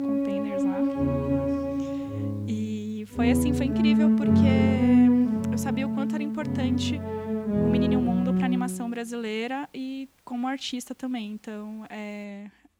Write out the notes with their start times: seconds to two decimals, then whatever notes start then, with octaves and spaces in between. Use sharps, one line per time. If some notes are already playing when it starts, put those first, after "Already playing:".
Already playing: C#4
0.95 E2 C#3
2.04 G#2
3.14 E2 C#3 B3
3.68 A3
4.22 F#2 C#3 A3
4.77 B3
5.31 F#2 C#3 A3
6.41 F#2 C#3 B3
6.95 A3
7.50 E2 B2 G#3
8.05 F#3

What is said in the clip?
containers lá. Que demais. E foi assim, foi incrível porque eu sabia o quanto era importante o Menino Mundo para animação brasileira e como artista também. Então, é,